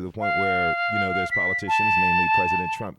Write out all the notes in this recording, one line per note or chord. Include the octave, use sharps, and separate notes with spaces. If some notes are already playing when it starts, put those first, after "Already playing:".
F5
B6
A5